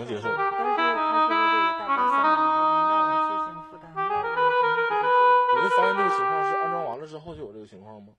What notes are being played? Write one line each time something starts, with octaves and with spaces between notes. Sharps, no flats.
A#4
G4
G4
G#4
E4
D#4
D#4
E4
C#4
B3
C#4
D#4
D#4
G4
G#4
A#4
B4
B4
A#4
A#4
G#4
B4
B4
A#4
B4
A#4
G4
G4